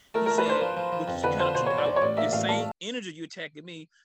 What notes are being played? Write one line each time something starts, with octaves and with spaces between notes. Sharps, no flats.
A3 A#4
A3 A#4
B4
D4 C5
F3
F3
F3
F2
D3 B4
F3 C5
B2 C5
B2 C#5
D5
E2
C#5
A1 D5
A#3 E5
A1 F5
A#3 A5